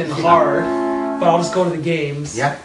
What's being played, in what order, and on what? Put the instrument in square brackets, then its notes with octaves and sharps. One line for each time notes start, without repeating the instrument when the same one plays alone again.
[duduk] A3 [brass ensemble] C#4 [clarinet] F4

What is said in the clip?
and Yeah. hard, but I'll just go to the games, Yeah.